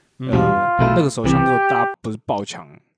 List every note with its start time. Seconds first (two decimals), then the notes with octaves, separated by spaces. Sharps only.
0.33 E2 B2 G3 F4
0.79 B1 B2 A3 E4
1.24 C2 C3 E3 G4